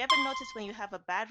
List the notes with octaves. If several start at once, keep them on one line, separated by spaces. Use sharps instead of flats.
C6